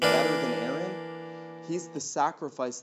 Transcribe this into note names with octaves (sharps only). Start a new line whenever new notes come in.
E3 A#3 D4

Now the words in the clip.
better than Aaron, He's the sacrifice